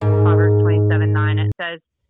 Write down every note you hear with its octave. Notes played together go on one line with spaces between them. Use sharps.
G#2